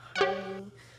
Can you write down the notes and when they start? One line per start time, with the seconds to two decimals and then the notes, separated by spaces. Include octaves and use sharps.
0.15 F#5
0.18 C#5
0.21 G4